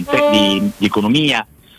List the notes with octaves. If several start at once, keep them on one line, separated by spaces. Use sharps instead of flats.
D4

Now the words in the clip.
di- di economia.